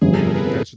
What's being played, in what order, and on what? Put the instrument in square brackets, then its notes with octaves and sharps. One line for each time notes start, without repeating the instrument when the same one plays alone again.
[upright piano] G1 F2 C3 [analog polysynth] G#4
[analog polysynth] A4
A#4
B4
[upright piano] C3